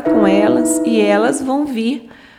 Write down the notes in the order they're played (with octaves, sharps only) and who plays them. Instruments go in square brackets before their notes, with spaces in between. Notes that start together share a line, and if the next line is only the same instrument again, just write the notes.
[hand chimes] D#4 E4 B4 E5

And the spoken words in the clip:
com elas e elas vão vir